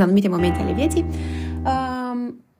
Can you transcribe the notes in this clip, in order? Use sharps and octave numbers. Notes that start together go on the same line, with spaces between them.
E2 D#4 G4